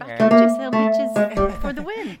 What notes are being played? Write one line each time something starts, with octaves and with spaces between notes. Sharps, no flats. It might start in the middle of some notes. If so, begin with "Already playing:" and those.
A3
A#3
A3
G#3
G3